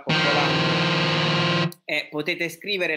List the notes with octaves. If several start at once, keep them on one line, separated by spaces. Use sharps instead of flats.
D#3 F3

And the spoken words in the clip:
popolando e potete scrivere